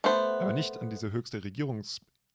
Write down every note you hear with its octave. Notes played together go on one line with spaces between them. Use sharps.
A3 B3 C5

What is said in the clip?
Aber nicht an diese höchste Regierungs